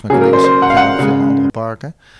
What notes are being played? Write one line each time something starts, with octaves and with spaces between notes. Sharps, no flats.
C#3 F#3 A#3 G#4
A#4
C5
C5
F#5
F5
F#5
C#3 G#3